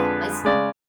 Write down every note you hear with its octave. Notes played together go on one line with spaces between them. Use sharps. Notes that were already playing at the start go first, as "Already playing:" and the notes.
Already playing: F2 D3 F3 G#3 B4
C#3 G#3 D5